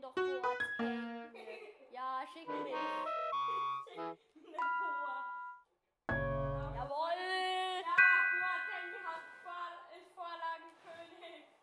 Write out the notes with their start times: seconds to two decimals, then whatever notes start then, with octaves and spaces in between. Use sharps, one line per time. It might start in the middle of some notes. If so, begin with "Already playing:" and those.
0.17 F#4
0.44 B4
0.60 G#6
0.79 A#3
2.47 D3 D#3 B4
2.72 D#4 C5 C#5
3.06 D#5 E5
3.32 C#6 D#6
3.97 E3 G#4
4.59 B5 F6
6.09 G1 A#2 C#3 C#5 D5 E5 G#6
7.98 F#6 G6 B6 D#7